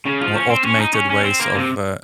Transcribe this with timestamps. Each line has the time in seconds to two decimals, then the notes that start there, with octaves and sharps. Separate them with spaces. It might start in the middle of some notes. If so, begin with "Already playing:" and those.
0.06 C#3
0.21 F3
0.35 C#4
0.50 C4
0.65 C#4
0.80 D#4
0.94 C#4
1.10 C#4
1.24 C4
1.40 A#3
1.55 C3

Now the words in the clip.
more automated ways of uh,